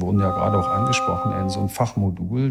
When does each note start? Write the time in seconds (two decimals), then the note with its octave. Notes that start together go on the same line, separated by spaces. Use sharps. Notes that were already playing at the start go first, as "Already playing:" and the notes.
0.17 C4 D#6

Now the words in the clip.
wurden ja gerade auch angesprochen, in so ein Fachmodul.